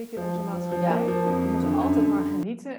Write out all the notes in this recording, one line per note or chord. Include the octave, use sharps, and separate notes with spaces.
F3
F3
F3
F3
A#3
F3
F2
F2
D3
F#2
D3
D3